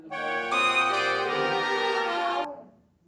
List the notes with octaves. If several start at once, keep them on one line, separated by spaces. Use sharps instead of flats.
A#2 C#5 F#5 G5
C4 D#6
G4 C5 D5
D3 D#3 F3 B3 A#4
A5
F4